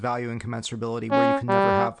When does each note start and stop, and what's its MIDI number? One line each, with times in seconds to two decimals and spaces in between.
1.11 1.36 61
1.49 1.84 55